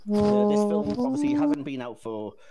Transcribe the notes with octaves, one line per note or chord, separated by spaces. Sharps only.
G#3
G#3
B3
C4
D4